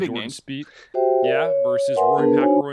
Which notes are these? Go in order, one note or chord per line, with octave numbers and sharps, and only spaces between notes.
F#4 G4 C5 E5 G5
A#4 D5 E5
C#5
A#4 B4 E5 F#5 G#5 C6
B3 D4 G#4 A#4 B4 A5
D4 D#4 F#4 C5 C#5 G#5